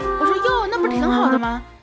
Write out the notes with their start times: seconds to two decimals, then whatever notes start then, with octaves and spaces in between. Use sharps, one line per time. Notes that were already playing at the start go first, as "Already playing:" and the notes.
Already playing: G4
0.73 F4
0.84 B3
0.94 B3
1.05 B3
1.21 C4